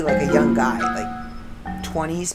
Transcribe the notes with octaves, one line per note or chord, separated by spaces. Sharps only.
D#2 F3 F#3 G#3 C5 G6
A#3 B3 E4 F4
F#5 D#6 E6 F#6 G#6
D#2 F#3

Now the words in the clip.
like a young guy, like 20s